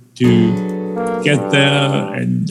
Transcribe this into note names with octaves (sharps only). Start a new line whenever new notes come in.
F#3 D4 G#4 A4 B4
A#3
G2